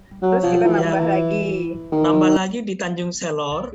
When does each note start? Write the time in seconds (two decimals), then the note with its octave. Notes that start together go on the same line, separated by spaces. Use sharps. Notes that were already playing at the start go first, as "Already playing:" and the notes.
0.22 F#3
0.43 F3
0.65 E3
1.92 D#3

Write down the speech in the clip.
Terus nah, kita nambah ya, lagi. Nambah lagi di Tanjung Selor.